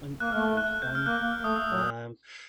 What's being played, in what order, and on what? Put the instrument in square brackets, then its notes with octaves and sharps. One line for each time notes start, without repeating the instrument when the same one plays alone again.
[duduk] A#3 [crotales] F#6
[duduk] A3 [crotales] F6
[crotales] F#6
G6
F6
[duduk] A#3 [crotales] F#6
[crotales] F6
[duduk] A3 [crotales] D#6
[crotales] E6
[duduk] F#3